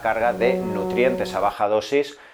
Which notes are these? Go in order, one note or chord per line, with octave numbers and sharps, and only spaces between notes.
F#3